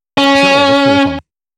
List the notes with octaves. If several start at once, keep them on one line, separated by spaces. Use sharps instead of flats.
C#4